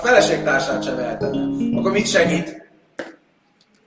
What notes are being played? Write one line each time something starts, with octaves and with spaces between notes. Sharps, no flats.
D#3 G#3 D#4 G#4 C5
D#3 G#3 D#4 G#4
C#3 F3 G#3 D#4 G4 G#4
C#4
A#3
C#3 F3 G#3 A#3 D#4 G4
C#3 F3 G#3 C#4 G#4